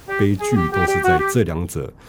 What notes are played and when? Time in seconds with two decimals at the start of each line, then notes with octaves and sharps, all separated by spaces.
0.08 G4
0.40 G#4
0.55 G4
0.72 G4
0.87 G4
1.04 F#4
1.18 G4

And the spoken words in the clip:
悲剧都是在这两者，